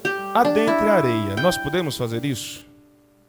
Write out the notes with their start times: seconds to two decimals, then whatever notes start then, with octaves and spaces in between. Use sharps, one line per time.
0.05 G4
0.45 D4
0.67 E4
1.37 G5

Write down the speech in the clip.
adentre a areia. Nós podemos fazer isso?